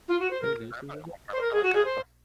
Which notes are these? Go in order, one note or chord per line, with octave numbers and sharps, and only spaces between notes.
F4
F#4
C5
A#4
C5
A#4
G#4
F#4
G#4
C5